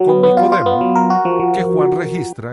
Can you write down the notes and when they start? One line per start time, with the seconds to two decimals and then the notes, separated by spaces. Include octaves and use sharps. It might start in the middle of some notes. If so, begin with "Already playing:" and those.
Already playing: F#3
0.09 B3
0.23 B3
0.37 F4
0.52 F4
0.66 B3
0.81 F#3
0.95 A#4
1.10 F#4
1.25 F3
1.40 F3